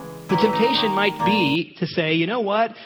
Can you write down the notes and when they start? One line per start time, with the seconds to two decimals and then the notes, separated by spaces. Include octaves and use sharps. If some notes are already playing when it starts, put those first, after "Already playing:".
Already playing: C#3 E3 G#3
0.29 D#3 E3 A#3 E4
0.41 E3 E4
0.53 D#4
0.63 D#4
0.74 D#3 A#3 D#4
1.19 A#2 A#3